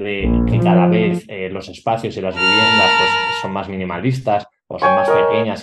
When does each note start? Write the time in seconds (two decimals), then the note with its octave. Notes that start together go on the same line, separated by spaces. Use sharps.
0.19 A#1
0.57 F3
2.38 A#4 A5 B5 F6
4.82 C#5 G5 G#5 C#6
5.08 A#4 D#5